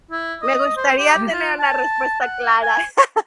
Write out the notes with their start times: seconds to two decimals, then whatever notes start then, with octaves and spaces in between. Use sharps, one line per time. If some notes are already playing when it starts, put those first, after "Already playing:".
0.11 E4
0.42 D#5
0.77 C5
0.98 G4
1.32 F4
1.59 A5
2.20 F#5
2.63 G#5